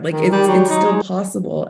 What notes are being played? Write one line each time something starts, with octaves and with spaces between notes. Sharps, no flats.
D#3
G3
F#3
D#4
G#3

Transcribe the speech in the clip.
Like it's it's still possible.